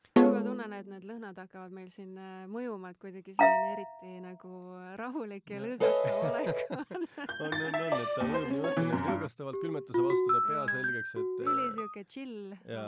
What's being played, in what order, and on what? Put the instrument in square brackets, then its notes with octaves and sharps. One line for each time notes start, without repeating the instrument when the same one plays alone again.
[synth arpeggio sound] G#3 B3 F4 A4 C#5
[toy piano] E5 F5 A#5
[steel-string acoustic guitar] G#4 A4 B4 C#5 D#5 E5
[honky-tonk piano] G6
A6
E5
D5
D#2
C5
C#4
C#5
E3
F#2
G2
[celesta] G4
F4
F#4
E6
G#6
G6
F#4
E6
D#6